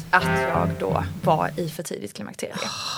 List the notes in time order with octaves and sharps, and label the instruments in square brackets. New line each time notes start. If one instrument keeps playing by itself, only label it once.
[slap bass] F#2 E3 G3 [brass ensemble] C3
[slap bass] F#2 E3 G3
F#2 D#3 F#3
D#3 F#3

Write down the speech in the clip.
att jag då var i för tidigt klimakterie.